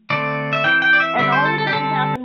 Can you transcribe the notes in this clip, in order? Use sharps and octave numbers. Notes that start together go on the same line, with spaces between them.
D3 A3 C4 D5
E5
E3 C4 G5
G5
D5
E5
D3 G3 C4 E5
C5
A4
A4
G4
D3 G3 C4 A4